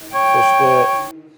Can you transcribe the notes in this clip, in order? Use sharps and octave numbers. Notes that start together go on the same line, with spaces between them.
C#5 G5